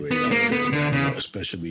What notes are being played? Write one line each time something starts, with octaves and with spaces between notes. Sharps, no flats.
B3
A#3
B3
D3
C#3